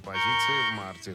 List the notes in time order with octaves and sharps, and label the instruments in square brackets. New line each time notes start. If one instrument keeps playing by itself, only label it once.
[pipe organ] A#4 C#6 G6